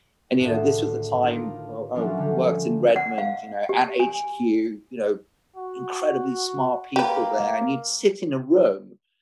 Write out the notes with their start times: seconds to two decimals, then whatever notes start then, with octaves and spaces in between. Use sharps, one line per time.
0.38 G#1 D2 A2 D4 E7
1.22 D4 D#4 F4 A#4
1.95 F3 F#3 A3 C#4 D4 F4
2.17 D3 G3 C#4
2.96 F#5
3.18 F5
3.69 G4
4.00 G#5
5.56 F#4
6.96 A#3 G4 B4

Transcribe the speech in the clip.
And, you know, this was the time I worked in Redmond, you know, at HQ, you know, incredibly smart people there, and you'd sit in a room,